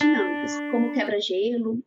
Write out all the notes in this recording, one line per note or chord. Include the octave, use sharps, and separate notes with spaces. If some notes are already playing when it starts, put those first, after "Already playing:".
D4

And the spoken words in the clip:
dinâmicas, como quebra-gelo,